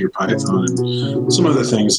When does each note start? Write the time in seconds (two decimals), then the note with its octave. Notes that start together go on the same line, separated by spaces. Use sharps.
0.26 A2 C#3
0.53 B2
0.78 B2
1.02 A2 C#3
1.15 B2 D3
1.27 B2 D3
1.40 B2 D3
1.52 B2 D3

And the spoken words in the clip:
your Python, and some other things